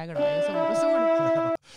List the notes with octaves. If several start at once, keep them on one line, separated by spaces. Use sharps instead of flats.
D4
E4